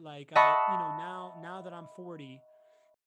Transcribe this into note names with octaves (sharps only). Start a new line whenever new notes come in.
D#5 E5 F#5 A5 B5 C#6